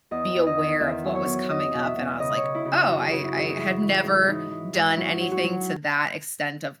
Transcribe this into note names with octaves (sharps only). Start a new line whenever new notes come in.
E2 D#5
E2
D#5
D#3
E2 E5
F#3
C#5
E2
E2 D#5
B2
E5
B2
C#3 D#5
C#5
C#3
E4
C#3
E4
F#2 F#4
G#4
C#3 F#4
E4
F#2 G#4
F#4
E3 E4
E3
G#2
E3 D#4
E3
G#2
F#3 E4
F#3
F#4
F#3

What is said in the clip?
be aware of what was coming up. And I was like, oh, I, I had never done anything to that extent of